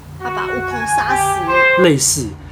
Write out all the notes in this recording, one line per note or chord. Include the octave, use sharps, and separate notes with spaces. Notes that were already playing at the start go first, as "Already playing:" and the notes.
F#4
G#5
G4
C5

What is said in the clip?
他把悟空杀死。类似，